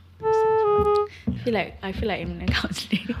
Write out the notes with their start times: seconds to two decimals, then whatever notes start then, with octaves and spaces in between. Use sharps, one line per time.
0.22 A4
0.64 G#4
0.84 G#4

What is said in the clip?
These things, right? I feel like I feel like I'm in counseling.